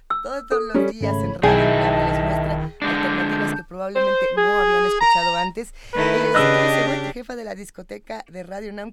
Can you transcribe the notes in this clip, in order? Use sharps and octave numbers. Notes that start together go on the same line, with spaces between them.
E6
A4
G3 C#4
G#1 C#3 A3 C#5 B5
B1 D#3 E4 G#4 D#5 E5 G5 A5
D3 G#3 D4 A5 D6 G6
C5
G#4
A#5
D#3 A3 E4 B4
C#3 D4 G4 D#5 E6 F#6